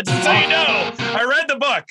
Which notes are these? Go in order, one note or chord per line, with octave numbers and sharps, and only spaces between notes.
F#3 F4
A#3 G4
A#3 G#4
C3 A#3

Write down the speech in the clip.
Just so you know, I read the book.